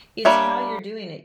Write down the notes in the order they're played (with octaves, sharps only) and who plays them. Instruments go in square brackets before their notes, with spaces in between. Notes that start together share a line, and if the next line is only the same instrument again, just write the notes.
[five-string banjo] G3 A#3 D4 C#5 E5